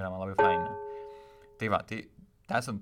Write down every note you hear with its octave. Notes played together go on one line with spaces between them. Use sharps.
G#4 C#5 A5